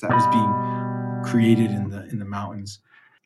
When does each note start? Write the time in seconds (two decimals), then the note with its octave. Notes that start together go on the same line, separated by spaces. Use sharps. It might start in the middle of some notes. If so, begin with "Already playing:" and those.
0.09 B2 G3 D5 D#5 B5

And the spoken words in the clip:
that was being created in the in the mountains